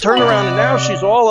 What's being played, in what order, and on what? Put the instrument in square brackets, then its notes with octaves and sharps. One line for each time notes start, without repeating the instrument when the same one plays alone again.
[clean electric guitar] C3 B5 [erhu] D5 [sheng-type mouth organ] D#5 F#5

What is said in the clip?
turn when did- around and now she's all